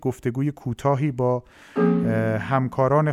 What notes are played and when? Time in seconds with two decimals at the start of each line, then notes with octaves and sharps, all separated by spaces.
1.76 F3 A#3 C4 C#4 G#4 A4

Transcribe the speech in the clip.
گفتگوی کوتاهی با همکاران